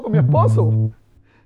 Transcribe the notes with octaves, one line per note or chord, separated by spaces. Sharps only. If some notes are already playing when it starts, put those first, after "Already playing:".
D#3
B2
D3
A2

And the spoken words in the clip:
con mi esposo?